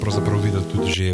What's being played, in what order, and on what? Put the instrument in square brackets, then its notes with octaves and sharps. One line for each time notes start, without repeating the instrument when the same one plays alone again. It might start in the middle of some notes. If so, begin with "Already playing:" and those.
Already playing: [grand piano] E3 G#3 B3
E3 G#3 B3 G4
A#3 E4 G4 A#4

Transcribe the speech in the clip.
pravzaprav videli tudi že